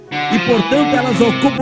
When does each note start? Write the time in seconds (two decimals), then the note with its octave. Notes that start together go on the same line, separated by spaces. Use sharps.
0.12 D3
0.32 F3
0.53 E3
0.73 D3
0.93 C#3
1.14 C3